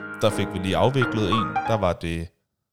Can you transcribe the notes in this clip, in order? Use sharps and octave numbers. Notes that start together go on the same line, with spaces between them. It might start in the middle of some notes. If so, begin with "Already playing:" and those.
Already playing: G2 D#3 G#3 F6
G2 D#3 G#3
F1 D#2 D#3 A#3 F6
C#6
D#6
G5
G#5